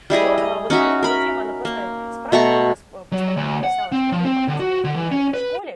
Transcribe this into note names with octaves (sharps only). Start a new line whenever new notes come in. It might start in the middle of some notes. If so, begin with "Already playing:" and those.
G3 E4 G#4 D#5
D#5
C#4 D#4 F#4 E5
A#4 B5
A#3
B2 A3 A#5 C#6
F#3
D2
F#5
C4
F3
C4
D3
F#4
D3
E3
C#4
B4